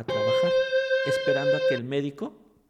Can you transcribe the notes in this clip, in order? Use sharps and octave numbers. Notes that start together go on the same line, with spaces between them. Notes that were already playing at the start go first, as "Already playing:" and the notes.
C5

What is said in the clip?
a trabajar, esperando a que el médico